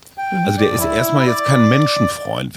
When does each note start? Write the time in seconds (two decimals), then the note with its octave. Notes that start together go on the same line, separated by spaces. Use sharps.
0.18 G5
0.58 D5
0.80 E4
1.27 D5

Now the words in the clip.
Mhm. Also der ist erstmal jetzt kein Menschenfreund.